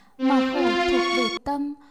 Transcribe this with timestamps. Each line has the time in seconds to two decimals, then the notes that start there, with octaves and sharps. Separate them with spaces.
0.18 C4
0.52 F4
0.88 C#6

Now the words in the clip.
mà khổ thuộc về tâm,